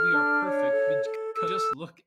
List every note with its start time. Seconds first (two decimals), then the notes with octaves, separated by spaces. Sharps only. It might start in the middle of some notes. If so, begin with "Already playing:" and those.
Already playing: A4 F6
0.10 D4
0.42 C#5
0.72 A4
1.04 A4
1.35 A4 E6